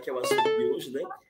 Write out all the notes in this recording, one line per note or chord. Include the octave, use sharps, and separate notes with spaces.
C#5
G#4
A5
A4